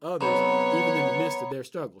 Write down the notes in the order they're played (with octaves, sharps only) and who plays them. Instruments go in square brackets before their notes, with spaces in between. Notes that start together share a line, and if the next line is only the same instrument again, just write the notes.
[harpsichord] B1 C3 [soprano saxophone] B3 [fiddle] C#5 [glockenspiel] A#5 B5